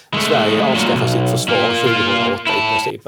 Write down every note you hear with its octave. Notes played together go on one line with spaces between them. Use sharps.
G#3 A3
A#2 F#3
B1
A#2 A#3
A#3 F4
E4 A5